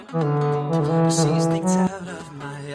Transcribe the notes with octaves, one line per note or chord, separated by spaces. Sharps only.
E3
D3
E3
D3
E3
E3
D3
E3
F#3